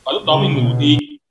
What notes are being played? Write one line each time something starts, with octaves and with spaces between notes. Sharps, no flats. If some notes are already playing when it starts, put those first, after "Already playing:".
C#3
B2